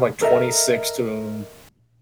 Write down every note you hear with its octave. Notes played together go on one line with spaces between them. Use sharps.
A4 A#4 D#5 E5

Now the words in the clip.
like 26 to